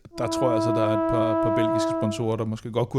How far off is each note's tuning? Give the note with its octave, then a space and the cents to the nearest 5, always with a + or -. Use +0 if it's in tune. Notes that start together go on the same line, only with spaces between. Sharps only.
E4 -10